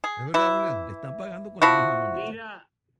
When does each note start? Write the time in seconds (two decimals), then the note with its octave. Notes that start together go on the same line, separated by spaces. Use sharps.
0.04 G#4
0.34 E3 E4
1.62 F3 E4 F#4